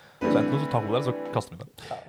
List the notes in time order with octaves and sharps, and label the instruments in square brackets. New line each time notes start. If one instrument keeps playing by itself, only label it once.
[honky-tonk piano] D3 E3 G3 A3 C4 B4